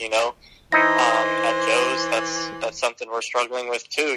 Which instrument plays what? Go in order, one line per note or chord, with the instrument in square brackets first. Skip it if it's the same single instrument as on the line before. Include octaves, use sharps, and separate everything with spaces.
[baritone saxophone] E3 [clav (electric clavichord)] D#4 E4 [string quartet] C5 [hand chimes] A#6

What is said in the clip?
You know, um, at Joe's, that's that's something we're struggling with too.